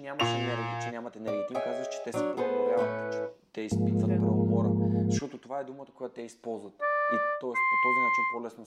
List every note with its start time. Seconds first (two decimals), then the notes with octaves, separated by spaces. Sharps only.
0.20 A#2 F7
1.28 D5
1.54 G#4 C#5 D#5 E5 G5 G#5
2.14 F#3 D4 C#5
2.37 B3 G#4 A4 B4 C5
2.77 A2 A3 C#4 B4
3.71 G#2 F3 G#3 A#3
6.82 D5
7.55 C6